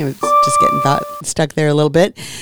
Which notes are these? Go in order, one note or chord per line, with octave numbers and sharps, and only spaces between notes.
D5 D6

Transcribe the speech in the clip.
It was just getting th- stuck there a little bit.